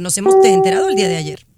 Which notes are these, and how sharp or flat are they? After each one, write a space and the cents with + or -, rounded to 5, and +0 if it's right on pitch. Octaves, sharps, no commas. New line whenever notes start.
G4 -35